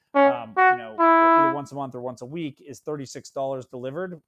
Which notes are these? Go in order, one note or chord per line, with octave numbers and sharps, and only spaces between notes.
C#4
F#4
E4